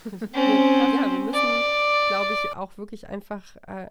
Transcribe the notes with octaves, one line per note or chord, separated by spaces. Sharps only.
C4 C#4
D5